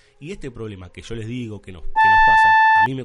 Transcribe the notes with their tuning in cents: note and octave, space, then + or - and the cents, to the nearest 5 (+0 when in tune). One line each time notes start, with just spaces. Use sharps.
A5 +0